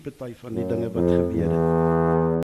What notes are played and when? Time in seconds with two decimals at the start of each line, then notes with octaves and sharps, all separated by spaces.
0.54 F#2
0.94 F2
1.35 E2